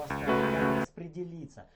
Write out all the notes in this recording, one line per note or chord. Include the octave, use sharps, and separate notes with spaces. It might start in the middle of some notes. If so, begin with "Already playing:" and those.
C#2
C#3 A3 F#4 B4
C#2
C#3 A3 F#4 B4